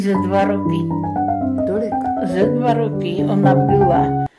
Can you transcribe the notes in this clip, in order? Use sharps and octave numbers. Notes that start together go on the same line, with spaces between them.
G2 B5
G2
E3
G2 A#5
G#5
G2 F#5
F5
C4 E5
D#5
C4
D#5
C4 G5
F#5
C4 E5
C#5
D3 B4
D3
G3
D3
C#3 C5
F#5
C#2 G5
G5
C#3 F#5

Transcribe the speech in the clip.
ze dva roky. Tolik? Ze dva roky ona byla